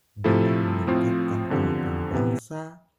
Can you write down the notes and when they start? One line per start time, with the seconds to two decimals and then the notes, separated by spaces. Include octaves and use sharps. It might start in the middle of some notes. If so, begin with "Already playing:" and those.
0.24 C3 F3 A3 E4 A4
0.87 A2 F3 C4 F4
1.50 E2 D3 F3 C4 G4
2.14 C3 E3 B3